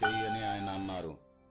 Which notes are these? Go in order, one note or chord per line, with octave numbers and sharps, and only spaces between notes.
G5 F#6